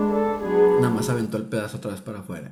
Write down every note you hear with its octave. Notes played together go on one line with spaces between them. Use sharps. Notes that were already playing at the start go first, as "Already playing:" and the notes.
Already playing: G#3 B3 D4
A4
F#3 B3 D4 G#4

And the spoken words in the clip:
nada más aventó el pedazo otra vez para afuera.